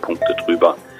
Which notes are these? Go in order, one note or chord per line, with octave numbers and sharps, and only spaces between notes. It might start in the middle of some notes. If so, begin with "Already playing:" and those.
E5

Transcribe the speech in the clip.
Punkte drüber,